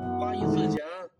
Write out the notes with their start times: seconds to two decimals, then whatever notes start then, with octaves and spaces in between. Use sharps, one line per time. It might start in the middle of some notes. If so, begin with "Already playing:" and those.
Already playing: F#2 E3 B3 F#5
0.41 G#1 G#2 E3 A3